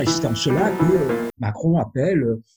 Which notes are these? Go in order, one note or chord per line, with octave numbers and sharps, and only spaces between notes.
E3
G3
F#3
F3
E3
F3
A#2 A#3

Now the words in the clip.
Et c'est en cela que Macron appelle